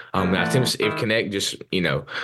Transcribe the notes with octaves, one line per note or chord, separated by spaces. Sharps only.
F#2 C#3 G3 A#3
A#2 E3 A3 D5 F#5
D#3 E4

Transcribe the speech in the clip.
Um, now, if Knecht just you know